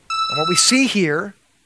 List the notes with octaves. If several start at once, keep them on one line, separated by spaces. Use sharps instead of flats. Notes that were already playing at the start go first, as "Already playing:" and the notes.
E6